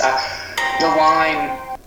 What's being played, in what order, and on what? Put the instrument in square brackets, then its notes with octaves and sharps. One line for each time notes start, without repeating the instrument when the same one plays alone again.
[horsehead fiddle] C5 G5 [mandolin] A#5